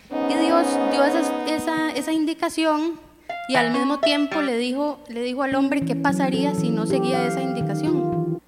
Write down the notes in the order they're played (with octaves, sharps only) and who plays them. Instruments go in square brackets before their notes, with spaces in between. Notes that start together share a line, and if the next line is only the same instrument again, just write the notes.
[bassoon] G#2 [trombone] B3 [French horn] C#4 [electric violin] D#4
[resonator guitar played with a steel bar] F5
E3
C#4
E5
G3
[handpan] C#4
E3
F#3
A4
E3
G4
F5
D#3
F4
E3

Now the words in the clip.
Y Dios dio esa, esa, indicación y al mismo tiempo le dijo, le dijo al hombre qué pasaría si no seguía esa indicación.